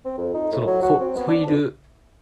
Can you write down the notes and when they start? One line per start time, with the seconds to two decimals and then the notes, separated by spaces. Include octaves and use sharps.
0.05 C4
0.18 F2
0.34 D#4
0.52 A2
0.67 F#3
0.82 F#4
1.00 C4
1.16 B3
1.28 D4
1.46 F2